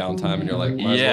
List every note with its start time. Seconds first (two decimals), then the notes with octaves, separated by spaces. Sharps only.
0.08 F#3
0.23 E3
0.36 D#3
0.51 B2
0.65 C3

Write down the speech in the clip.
downtime and you're like, might as Yeah.